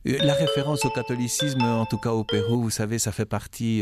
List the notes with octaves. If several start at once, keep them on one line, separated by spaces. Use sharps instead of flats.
C#5
A4
A5
C5
A5
A#4